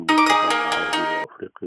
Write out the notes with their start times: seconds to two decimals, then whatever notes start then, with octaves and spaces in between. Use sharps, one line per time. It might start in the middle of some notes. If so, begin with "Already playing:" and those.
0.09 D#4 D#6
0.18 D6
0.26 G#4 D#6
0.50 A#3
0.72 A#3
0.93 D#4